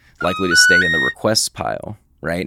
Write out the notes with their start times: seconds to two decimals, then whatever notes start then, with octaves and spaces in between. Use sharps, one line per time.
0.20 F6
0.24 D#6
0.51 F#6
0.81 A#6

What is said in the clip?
likely to stay in the requests pile, right?